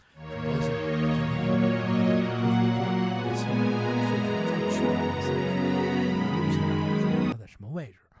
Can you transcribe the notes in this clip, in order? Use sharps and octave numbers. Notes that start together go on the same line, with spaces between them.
D#2 D#3 A#3 C#5
D#5
A#2 F#3 A#3 C#5
D#5
A#2 F#3 A#3 F#5
F#5
A#2 G#3 B3 G#5
A#5
F#2 E3 G#3 B3
F#2 C#3 F#3 B3
B5
F#2 D#3 G#3
D#2 D#3 F#3 B3 D#6